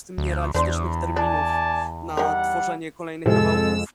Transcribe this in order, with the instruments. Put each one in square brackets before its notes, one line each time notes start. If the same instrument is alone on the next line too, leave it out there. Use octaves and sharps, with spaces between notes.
[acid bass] D2
[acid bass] E2 [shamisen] D4 C5
[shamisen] D4 [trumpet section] D5 G#5 A5
[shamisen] D#3 A#4 [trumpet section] G3 F#5
[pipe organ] F2 E6 [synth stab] A2 C3 F3 [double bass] G#3 [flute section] A4